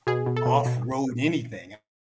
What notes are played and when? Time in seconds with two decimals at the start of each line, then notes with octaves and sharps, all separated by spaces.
0.07 B2 G#4
0.26 B2
0.36 A4
0.46 B2
0.65 B2